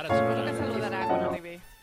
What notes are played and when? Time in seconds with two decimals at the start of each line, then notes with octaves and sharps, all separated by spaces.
0.09 A#2 A3 C#4 C#5 F5
0.59 A#2 A3 C#4
1.01 A5
1.09 F#2 F3 C4 D#5 F#5